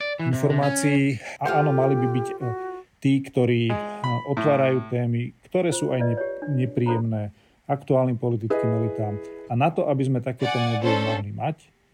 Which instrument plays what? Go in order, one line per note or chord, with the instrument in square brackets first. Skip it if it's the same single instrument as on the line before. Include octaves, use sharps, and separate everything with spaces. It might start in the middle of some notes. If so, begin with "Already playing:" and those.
[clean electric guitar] D5
E3
C3
C3
C#4
[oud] F4 A4 C5 [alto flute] G4
[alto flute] F#4
[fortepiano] G#3
B5
A2
[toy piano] F4 C5
F4 B4 D5 D#5
G4 C#5
D4
D4 A4 C5 A#5 B5
[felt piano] E4 G#4 B4 D#5
[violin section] D5 F#5 G#5
C#4 D4 A4 C5